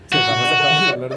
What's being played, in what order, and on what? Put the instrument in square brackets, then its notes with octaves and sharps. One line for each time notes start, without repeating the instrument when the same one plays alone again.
[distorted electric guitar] F#4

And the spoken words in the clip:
Sí, acabamos, acabamos de hablar